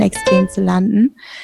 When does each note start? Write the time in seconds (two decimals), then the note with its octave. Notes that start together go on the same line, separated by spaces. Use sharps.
0.15 A4
0.26 C5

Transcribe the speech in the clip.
Extrem zu landen,